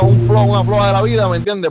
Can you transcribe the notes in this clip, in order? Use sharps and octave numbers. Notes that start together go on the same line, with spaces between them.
A#2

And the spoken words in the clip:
un flo, una floja de la vida, ¿me entiendes?